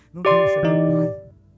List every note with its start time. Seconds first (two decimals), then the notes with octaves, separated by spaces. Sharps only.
0.25 G4 D5 C6 D6
0.63 E3 D#4